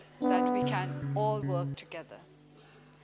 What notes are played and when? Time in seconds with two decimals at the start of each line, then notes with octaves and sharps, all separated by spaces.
0.22 B3 D4
0.62 C#3
1.02 C#3
1.43 C#3